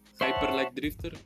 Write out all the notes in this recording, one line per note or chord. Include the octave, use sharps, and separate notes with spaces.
C5 C#5 E5 F#5 A5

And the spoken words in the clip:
Hyper Light Drifter.